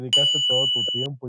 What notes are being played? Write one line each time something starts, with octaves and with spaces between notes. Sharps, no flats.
F#7